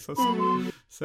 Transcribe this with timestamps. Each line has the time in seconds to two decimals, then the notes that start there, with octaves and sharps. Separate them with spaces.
0.17 F#3 B3 F#4 A4 B5
0.39 C6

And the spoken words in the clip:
så, Mm. så